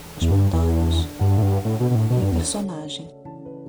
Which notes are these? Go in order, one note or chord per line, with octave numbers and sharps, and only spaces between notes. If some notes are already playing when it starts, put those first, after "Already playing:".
E2
G2
E2
G2
A2
G2
A2
B2
B2
A2
B2
G2
E2